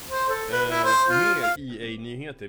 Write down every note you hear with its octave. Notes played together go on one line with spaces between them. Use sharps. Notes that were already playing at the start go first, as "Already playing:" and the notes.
C5
A4
B4
E4
C5
F4
F5